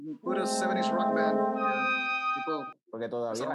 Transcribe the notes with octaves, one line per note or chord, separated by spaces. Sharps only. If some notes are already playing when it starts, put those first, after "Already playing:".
G#3 A3 C4
G5 D#6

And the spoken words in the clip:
Put a 70s rock band. Yeah. People porque todavía...